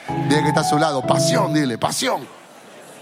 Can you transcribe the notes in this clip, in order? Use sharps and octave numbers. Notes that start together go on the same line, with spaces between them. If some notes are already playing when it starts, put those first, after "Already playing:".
C#3 E3 G#5
A5
G#5
F#5
C#3 E3 E5